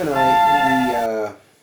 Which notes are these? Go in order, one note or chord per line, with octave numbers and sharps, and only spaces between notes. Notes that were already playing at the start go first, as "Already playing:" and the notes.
F5 A5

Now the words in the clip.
and. I, we, uh,